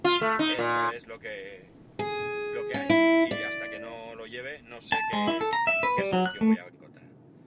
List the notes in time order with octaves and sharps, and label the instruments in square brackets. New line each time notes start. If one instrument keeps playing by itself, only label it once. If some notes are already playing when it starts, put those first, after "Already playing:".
[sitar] F4
A3
D#4
A#2
[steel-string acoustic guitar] G#4
C#4
E4
D5
[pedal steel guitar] A5
G#3
E4
A4
A#5
E5
B4
G3
F#3
F#6
A3